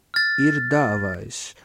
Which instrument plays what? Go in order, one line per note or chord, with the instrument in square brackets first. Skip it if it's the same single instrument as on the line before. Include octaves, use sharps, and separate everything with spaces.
[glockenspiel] F6 A6